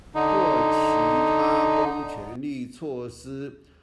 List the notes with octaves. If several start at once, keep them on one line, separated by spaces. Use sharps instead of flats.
D3 D#4